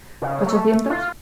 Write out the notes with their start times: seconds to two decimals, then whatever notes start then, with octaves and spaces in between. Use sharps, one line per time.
0.22 C#3
0.46 A3
0.90 F4